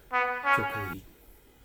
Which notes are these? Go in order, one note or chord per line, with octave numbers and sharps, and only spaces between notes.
B3
C#4